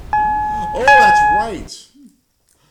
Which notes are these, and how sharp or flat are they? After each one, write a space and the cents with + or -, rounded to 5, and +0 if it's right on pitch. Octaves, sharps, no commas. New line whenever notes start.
G#5 +35
G#5 +20